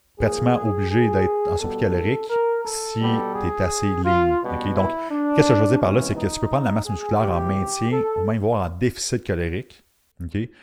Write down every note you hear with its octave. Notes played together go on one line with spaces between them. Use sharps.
G#2 F3 A#3 G#4
G#4
B2 G3 B3 A4
A#4
A4
B2 G3 B3
G#4
F4
C#2 B2 G3 B3
E4
D4
C#2 C3 E3 G#3 B3 C#4
D#4
G#4
C#2 C3 E3 G4
A4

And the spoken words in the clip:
pratiquement obligé d'être en surplus calorique si tu es assez lean. OK? Donc, qu'est-ce que je veux dire par là, c'est que tu peux prendre la masse musculaire en maintien ou même voir en déficit calorique. OK?